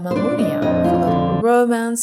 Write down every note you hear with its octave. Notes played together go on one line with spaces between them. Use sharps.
C5
D4 D5
D#5
F2 D#5
F4
D3